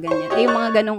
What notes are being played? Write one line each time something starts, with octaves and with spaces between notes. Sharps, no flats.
C5 C#6
F#4 G4 C#5 D#5
C#5 D#5 C#6 F#6 A6